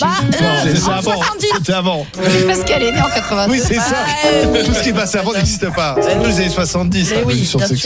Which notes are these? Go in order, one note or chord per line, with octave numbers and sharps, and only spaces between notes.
F#3
C#4
E4
F4
C#4
F#3
F#3
F5
D#4 A4 D5 D#5 F#5
E5
F4 G4 G#4 D5 D#5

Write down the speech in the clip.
Bah, euh, C'est avant. 70. C'était avant. C'est parce qu'elle est née en 80. Oui, c'est ça. Ouais. Tout ce qui est passé avant n'existe pas. C'est tous les années 70, Mais la oui, révolution bien sûr.